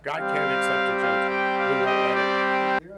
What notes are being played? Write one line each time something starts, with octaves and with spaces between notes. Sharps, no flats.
G3 C4 G4 F5
F5
G5
F5
D#5
D5